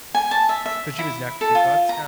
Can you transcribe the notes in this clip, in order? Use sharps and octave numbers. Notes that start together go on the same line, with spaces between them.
G#5
A5
E5
E5
E4
A4
F4
A#5